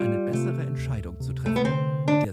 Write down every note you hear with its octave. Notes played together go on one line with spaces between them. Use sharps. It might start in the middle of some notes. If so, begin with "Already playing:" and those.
Already playing: G3 F4
C3 A3
D2
C3
A3
B3
D3 C4
D3 D4